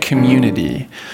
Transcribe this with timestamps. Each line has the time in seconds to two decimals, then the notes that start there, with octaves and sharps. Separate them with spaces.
0.14 C#3 E3 G3 A#3 C#4
0.28 D4
0.44 D4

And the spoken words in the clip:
community.